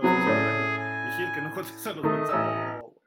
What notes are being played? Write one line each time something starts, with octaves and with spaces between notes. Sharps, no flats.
C3 F#3 B3 G#4
A2 C#4 D5
G#5
D#3 A3 D#5
A1 C#5 E6